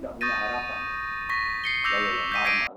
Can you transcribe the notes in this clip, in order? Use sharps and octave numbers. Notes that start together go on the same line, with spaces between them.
C#6 D#6 G6 A6 A#6 D#7
C#6 A#6 B6
C7 C#7 G7
D6 E6 G6 A#6 F7
G6 B6 D#7
G#6 A#6 C7 D7 D#7